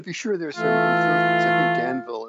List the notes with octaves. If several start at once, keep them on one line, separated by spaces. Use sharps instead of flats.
E3 A3 F4